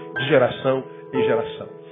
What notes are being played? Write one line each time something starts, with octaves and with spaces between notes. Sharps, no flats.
G6
A4